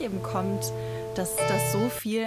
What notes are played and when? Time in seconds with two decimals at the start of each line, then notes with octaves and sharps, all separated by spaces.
0.12 A#2 A3
1.38 B2 D#3 A4 D5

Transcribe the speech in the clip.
eben kommt, dass, dass so viel